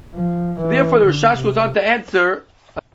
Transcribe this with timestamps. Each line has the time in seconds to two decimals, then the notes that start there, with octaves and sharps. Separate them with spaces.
0.15 F3
0.61 E3
1.06 D3
1.36 C3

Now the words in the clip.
So therefore the Rishash goes on to answer